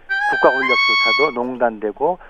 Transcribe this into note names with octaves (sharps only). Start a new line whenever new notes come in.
G5
G#5
G5
C6
C#6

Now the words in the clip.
국가 권력조차도 농단되고